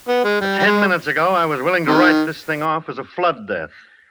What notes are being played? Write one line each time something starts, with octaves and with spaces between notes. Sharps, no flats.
B3
G#3
G3
G3
G#3
C3 D#3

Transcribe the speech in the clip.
Ten minutes ago, I was willing to write this thing off as a flood death.